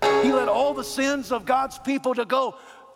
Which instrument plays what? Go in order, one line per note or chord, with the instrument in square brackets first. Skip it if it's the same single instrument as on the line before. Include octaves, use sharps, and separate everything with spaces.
[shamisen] C#3 C#4 G#4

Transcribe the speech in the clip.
He let all the sins of God's people to go